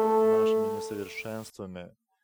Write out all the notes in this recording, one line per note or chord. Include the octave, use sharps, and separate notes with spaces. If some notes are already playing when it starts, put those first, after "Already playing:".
Already playing: A3 A4